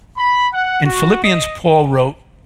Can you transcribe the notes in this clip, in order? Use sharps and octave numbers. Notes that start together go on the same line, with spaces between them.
B5
F#5
F#4
D#5